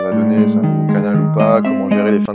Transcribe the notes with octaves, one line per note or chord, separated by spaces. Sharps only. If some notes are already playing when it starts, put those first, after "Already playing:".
Already playing: D5
A2
G#3
D#3
G#3
D#3
G#3 D#5
C4 E5
G#3 D#5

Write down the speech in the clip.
va donner? C'est un nouveau canal ou pas? Comment gérer les fins